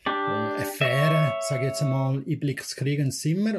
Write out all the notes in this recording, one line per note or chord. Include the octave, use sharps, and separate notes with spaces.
D4 G4 D5
C#5 E5